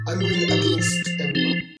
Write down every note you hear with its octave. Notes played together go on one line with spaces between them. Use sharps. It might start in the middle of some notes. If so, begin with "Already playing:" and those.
Already playing: A2
F3 G4
F4
A2 D#4 G4
F3
F3
F3 C4 D#4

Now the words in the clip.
I'm going against everyone.